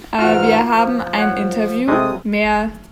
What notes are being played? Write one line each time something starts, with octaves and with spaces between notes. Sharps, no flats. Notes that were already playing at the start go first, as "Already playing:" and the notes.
E2 G#2 F4 F#4 F6
F3
C#5 F#5
C3 G#3 A3 D#6